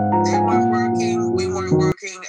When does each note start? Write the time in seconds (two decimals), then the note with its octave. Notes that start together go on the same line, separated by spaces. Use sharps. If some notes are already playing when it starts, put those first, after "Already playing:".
Already playing: G#2 F5 F#5
0.12 F3 A#5
0.33 G#5
0.52 A#2 F#5
0.92 F3
1.32 F#2
1.71 D#3 F#3